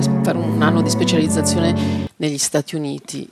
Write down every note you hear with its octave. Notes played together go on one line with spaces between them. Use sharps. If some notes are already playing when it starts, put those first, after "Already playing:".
Already playing: C#3 F#3 A3
A2 F#3 B3
F#2 C#3 F#3 A3 D4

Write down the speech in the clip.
a fare un anno di specializzazione negli Stati Uniti.